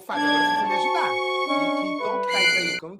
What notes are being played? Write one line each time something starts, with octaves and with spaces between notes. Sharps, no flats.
B1 G#2 D4 A5 G#6
F#4 C5 G#5 C#6
C#4 D4 D#5
G3 A4 B4 E5
B1 F3 F#6 C7 D7